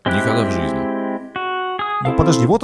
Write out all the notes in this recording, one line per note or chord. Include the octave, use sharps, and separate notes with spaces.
G#3 C4 E4 G4 F#6
F#4
G#4 D#6
C4 E4 A4 F5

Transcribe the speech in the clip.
Никогда в жизни. Ну подожди, вот